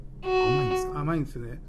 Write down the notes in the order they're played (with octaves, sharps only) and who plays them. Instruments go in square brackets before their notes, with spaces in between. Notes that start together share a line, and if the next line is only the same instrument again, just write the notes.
[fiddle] F#4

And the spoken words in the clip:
甘いんですか？甘いんですね。